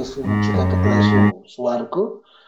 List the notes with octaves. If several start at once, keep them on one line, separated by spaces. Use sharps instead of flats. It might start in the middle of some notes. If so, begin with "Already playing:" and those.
G#2
F#2
G#2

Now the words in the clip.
es una chica que trae su, su arco,